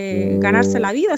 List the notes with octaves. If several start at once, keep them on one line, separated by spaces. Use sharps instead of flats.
G2